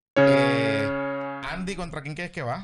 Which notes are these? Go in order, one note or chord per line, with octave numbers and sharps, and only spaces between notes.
C#3 C#4 C#5